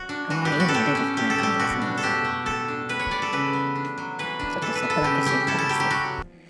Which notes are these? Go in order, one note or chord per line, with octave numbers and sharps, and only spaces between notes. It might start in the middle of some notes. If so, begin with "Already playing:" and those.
Already playing: F#4
D4
E3 F#4
G4
B3
F#4
A4
A2 G4
C#4
A2 G4
A4
G3 G4
B2 F#4
D4
A4
B2 G4
A3
A2 A4
D4
A2 B4
C#5
G3 D5
A4
C#3 B4
B3
D4
F#3
E3 B4
D4
E3 A4
B4
B3
A4
C#3 G4
C#4 G4
E4 A4
A4
F#3 G4
G4
F#3 F#4